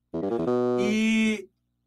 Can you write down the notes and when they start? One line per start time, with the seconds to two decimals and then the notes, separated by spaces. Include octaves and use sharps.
0.14 E2
0.22 G2
0.30 A#2
0.38 E2
0.47 B2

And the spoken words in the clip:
E